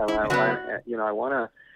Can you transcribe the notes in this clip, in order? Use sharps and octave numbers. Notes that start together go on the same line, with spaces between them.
E4
C#3 F#3 B3 F#4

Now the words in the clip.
I, I, you know, I want to.